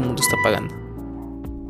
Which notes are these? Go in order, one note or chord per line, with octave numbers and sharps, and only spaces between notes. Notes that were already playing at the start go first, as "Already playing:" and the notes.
Already playing: C#2 C#3 E3 A#3
B5